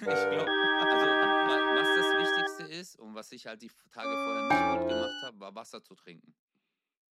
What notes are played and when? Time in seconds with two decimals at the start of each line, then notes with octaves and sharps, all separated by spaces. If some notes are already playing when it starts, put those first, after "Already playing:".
0.06 G2 A#4 F#5
0.47 D#4 G4 G5 G#6
4.03 C#4 D6
4.50 F2 F3 D4 E4 G5 G#5
4.89 F#6